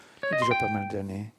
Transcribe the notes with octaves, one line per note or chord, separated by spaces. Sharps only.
C#5
D#5
C6
G5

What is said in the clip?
il y a déjà pas mal d'années.